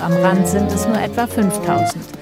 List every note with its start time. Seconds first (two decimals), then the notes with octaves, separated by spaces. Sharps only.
0.08 F3 C#5
0.25 D3
0.41 F2
0.57 G#3
0.72 F#3 D#5
0.88 C#3
1.04 F#2
1.21 F#2
1.36 G#3 E5
1.53 F3
1.68 A2 F5